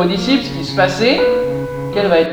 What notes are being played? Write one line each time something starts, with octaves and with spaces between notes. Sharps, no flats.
A#3
C#3
C#3
F#3
A#3 B4
C#3
C#3
F#3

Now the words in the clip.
aux disciples, ce qui se passait. Quel va être